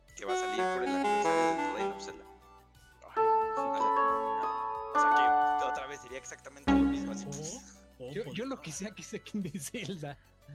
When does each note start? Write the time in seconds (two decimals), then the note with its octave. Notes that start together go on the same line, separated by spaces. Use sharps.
0.28 F#4
0.58 F#3
0.86 C#4
1.03 G#3
1.24 E3
1.58 D4
1.79 G3
3.16 A4
3.57 C#4
3.80 B5
3.96 C#5
4.43 D#6
4.95 D4
5.11 F#5
6.67 C2 C#4